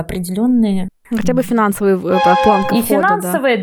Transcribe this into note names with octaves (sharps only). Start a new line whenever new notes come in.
C5 G#5